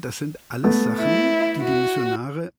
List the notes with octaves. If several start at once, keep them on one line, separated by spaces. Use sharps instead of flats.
A3 B3
E4
F#4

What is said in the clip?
das sind alles Sachen, die die Missionare